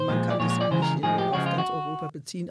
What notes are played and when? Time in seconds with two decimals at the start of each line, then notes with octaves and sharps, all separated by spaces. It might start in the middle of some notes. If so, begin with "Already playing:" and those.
Already playing: C5
0.09 A#2 F3 G#3
0.30 D5
0.40 A#2 F3 G#3 C#5
0.50 C#5
0.61 D5
0.71 C#3 E3 G#3 C5
0.82 A#4
1.03 A2 F3 G#3 G#4
1.18 G4
1.33 C#3 F3 G#3 F#4
1.46 F4
1.58 F#4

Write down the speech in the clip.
man kann das so nicht auf ganz Europa beziehen,